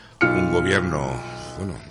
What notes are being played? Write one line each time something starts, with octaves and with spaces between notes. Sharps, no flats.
B1 F4 F6 C#7